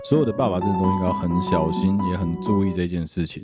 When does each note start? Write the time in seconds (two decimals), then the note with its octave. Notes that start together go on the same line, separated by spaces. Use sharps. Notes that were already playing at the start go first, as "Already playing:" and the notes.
Already playing: C#5
0.15 G2
0.38 F#3
0.61 F#3 A5
0.74 A5
0.84 G2 B5
1.07 G2 B5
1.30 F#3 B5
1.47 B5
1.53 F#3 A5
1.76 G2
1.99 G2 B5
2.22 F#3
2.46 G3 B5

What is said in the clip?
所有的爸爸真的都应该很小心，也很注意这件事情。